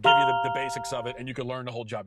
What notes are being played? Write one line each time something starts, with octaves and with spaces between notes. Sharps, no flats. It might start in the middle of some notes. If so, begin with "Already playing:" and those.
G4 F5 A#5 F6 F7 G7